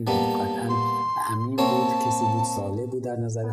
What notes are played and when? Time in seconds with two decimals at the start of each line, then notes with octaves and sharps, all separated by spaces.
0.07 G3 A#3 B3 A5
0.69 C6
1.58 A#3 C4 C#5 A5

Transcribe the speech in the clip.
قطعا امین بود کسی بود ساله بود در نظر بله.